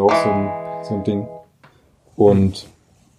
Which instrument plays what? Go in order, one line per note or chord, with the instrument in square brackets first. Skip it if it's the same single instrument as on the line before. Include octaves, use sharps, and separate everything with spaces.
[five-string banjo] E3 G#3